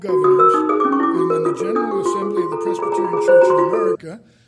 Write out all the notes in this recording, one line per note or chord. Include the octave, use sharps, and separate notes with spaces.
F#4
F#4 D#6
A#4 E6
D#4 D#6
G#4 D#6
C#4 D6
C#6
E4 D6
F#4
A#4
F4 D#6
A4
D4 D#6
G4 C#6
F4 C6
G#4
F4 C6
A4 A#5
F4 A#5
G#4 B5
A#5
F4
B5
G#4 A#5
C5 B5
F#4 A#5
C6
F4 B5
A4